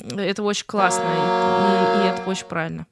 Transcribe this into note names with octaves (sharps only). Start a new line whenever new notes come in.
F#3 A#3